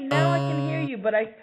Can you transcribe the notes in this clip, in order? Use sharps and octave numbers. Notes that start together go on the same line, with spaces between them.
C#3